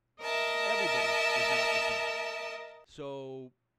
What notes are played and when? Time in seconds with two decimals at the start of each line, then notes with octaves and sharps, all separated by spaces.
0.21 A#4 D#5 E5 A5